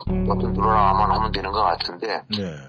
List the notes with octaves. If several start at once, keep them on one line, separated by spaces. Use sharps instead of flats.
D1 F#3